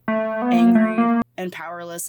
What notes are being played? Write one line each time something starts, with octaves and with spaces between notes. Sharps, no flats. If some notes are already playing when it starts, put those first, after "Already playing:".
A3
B3
A#3
A3
A#3